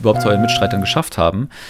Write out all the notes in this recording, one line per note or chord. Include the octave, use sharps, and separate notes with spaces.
B2 F5